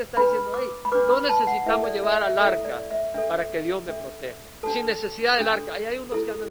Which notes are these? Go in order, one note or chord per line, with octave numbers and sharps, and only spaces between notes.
D4 B4 B5
D6
B5
D4 B4 D6
B5
A5
F#5
E4 A4 E5
D5
E5
E5
E4 A4 E5
D5
E5
D4 A4 E5
D4 A4 E5
D4 F#4 A4 A5
D4 F#4 A4
E4 A4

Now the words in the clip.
está diciendo, hey, no necesitamos llevar al arca para que Dios me proteja. Sin necesidad del arca. Ahí hay unos que andan